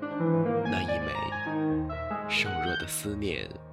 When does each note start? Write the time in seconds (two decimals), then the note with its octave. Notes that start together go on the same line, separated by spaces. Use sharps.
0.02 D4
0.20 E3
0.45 A#3
0.65 G#5
0.88 D5
1.15 A#5
1.32 G#5
1.46 D#3
1.89 E5
2.11 G#3
2.45 F#5
2.66 G6